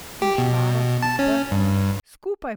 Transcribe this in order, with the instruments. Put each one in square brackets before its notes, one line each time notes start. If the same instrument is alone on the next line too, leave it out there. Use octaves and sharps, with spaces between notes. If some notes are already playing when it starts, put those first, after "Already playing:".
[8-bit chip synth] G4
B2
A5
C#4
G2